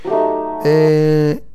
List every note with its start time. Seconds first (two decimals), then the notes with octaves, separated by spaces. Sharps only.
0.04 F#3
0.07 G4
0.10 A3
0.13 D#4